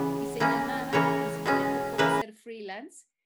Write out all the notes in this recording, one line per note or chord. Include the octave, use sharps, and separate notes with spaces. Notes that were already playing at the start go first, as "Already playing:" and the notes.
Already playing: C#3 E3 B3
E3 A#3 C#4
C#3 E3 A#3 C#5
B2 G#3 C#4
C#3 E3 A#3 B4